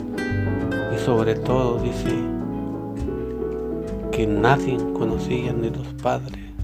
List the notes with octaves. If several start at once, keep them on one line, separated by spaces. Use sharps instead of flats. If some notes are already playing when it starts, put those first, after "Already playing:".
Already playing: A2 G#3 B3 D4 G#4
A2 G#3 B3 D4 G#4
F#3 C#4 E4 A4
F#3 C#4 E4 A4
D3 A3 E4
D3 A3 E4
F#3 B3 E4
F#3 B3 E4
E3 G#3 C#4
E3 G#3 C#4
E3 B3 F#4 A4
E3 B3 F#4 A4
E3 A3 E4 A4
E3 A3 E4 A4
F#3 C#4 F#4 A4
F#3 C#4 F#4 A4
D3 F#3 A3 D4 A4
D3 F#3 A3 D4 A4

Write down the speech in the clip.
Y sobre todo dice que nadie conocía ni los padres